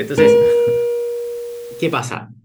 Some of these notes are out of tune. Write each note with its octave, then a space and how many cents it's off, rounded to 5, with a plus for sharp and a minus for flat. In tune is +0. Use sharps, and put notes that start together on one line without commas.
A#4 +35